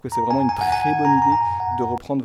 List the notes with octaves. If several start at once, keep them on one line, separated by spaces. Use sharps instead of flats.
A#5
G#5
G#5
F#5
G#5
A#5
A#5
G#5
F#5